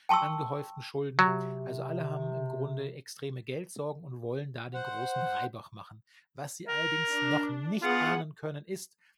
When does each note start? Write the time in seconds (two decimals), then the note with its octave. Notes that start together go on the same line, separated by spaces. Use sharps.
0.09 G5 A5 C6 C#6 E6
1.19 C3 F#3
4.74 C5 F#5
6.68 A#4
7.09 D4
7.82 B3 F4 G#4 F#5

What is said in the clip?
angehäuften Schulden. Also alle haben im Grunde extreme Geldsorgen und wollen da den großen Reibach machen. Was sie allerdings noch nicht ahnen können, ist,